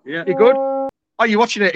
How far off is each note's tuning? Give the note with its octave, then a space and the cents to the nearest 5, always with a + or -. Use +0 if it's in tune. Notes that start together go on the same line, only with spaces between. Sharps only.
C#4 -45